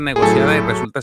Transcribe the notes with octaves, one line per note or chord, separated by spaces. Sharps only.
G#4
A2 F#3 A3 A4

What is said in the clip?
negociada y resulta